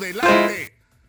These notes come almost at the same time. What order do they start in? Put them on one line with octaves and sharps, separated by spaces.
F4 C5 G#3 E4